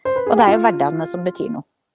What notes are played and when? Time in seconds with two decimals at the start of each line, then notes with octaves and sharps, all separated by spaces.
0.05 C5
0.16 B4
0.26 G#4
0.37 G4
0.47 F4